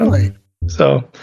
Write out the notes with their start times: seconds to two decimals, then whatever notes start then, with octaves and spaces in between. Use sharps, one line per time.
0.09 G2
0.62 E2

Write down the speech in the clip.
lovely. So